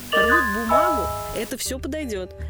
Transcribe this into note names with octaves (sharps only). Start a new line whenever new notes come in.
A#4 D#5 D6 A6 F7 F#7
C6 D#6 F#6 G#6 A6
D#5 E5 G#5 B5 E6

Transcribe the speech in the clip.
Рвут бумагу? Это все подойдет.